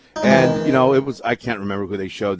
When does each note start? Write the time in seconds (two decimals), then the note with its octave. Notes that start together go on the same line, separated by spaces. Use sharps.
0.16 D#4
0.23 G#3
0.31 E3
0.38 D#3